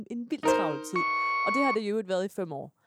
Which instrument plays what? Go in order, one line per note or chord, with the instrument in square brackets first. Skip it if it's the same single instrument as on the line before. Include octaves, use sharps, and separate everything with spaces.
[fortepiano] D#4 A#4 C5
[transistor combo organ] C#6